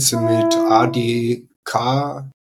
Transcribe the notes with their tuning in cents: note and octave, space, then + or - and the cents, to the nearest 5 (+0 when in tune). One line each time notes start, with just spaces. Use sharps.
E4 +20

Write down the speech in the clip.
es denn mit ADK,